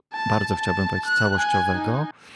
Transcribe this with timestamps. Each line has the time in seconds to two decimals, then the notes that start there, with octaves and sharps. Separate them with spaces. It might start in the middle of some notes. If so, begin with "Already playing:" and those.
0.13 A5
0.62 A5
1.06 F#6
1.37 G#5
1.75 D#4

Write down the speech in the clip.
bardzo chciałbym powiedzieć całościowego,